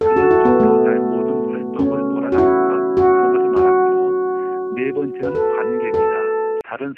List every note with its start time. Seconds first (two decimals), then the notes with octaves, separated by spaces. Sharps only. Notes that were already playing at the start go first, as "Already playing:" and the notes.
0.01 A4
0.16 F#4
0.31 E4
0.45 B3
0.60 A3
1.79 C#4
2.32 F#4
2.38 E4
2.97 F#4
3.56 F#4
5.23 B4
5.35 A4
5.94 A4